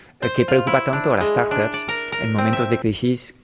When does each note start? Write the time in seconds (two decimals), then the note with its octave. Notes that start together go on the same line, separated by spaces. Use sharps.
0.22 C5
0.48 F4
0.67 E4
0.93 D4
1.21 G#3
1.51 D4
1.74 D5
1.88 A#4
2.12 A#4
2.38 C4
2.53 E5